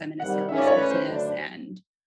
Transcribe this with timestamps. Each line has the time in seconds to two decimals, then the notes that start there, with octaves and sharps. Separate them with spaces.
0.20 C3 D#3 G3 F#5
0.48 D#3 G#3 C#4 F4 E5
0.58 D5
0.67 C#5
0.76 E3 A3 C#4 B4
0.90 C5
1.05 D3 F#3 A3 D4